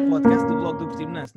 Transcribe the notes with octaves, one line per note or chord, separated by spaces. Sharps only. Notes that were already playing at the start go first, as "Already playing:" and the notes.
Already playing: C#4
A#3